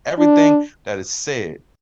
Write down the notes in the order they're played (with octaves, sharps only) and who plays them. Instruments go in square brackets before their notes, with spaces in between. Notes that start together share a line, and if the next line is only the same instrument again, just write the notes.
[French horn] D4